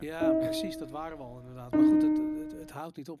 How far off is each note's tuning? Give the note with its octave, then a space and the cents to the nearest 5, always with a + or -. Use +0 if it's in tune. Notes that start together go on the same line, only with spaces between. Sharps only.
D#4 +45
D#4 -25